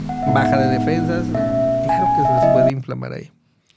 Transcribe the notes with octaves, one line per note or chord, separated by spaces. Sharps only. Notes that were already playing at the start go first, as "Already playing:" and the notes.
Already playing: D#3 G#3 B3
F#5
E5
A2 G#3 B3 D#4 F#5
B2 A3 C#4 E5
G#5
G#5
E5
E5
C#3 F#3 B3 E4 D#5
D#5